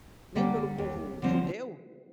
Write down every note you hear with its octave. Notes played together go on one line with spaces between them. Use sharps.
D3 G3 A#3
D#2
D3 F3 C4